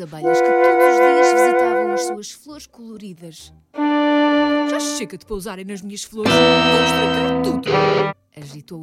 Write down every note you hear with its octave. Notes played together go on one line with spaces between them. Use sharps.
F4 B4 F#5
D4 D5
E2 C4 B4 D5 A#5 E6 G6
D#3 G3 G4 G#4 B4